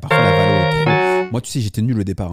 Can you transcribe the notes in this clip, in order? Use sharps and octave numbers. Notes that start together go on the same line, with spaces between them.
D#3 A#4 C5 C#5 F5
F#3 F#4 G#5 A6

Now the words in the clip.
Parfois, la valo est trop. Moi, tu sais, j'étais nul au départ.